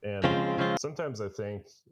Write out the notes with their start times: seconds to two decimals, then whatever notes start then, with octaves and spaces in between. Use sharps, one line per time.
0.24 C#3 F3 G#3 C4 F4
0.58 C#3 F3 G#3 C4 F4